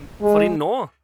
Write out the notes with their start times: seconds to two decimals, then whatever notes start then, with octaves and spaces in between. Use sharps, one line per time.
0.22 G#3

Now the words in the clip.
Fordi nå,